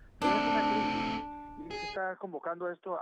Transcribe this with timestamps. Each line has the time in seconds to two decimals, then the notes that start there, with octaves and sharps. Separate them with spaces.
0.22 A3 C4 D4
1.71 G#4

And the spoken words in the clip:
Pues es una crisis y se está convocando esto.